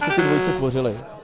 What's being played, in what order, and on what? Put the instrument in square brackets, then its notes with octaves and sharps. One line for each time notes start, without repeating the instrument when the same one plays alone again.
[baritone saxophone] D4
G4
F#3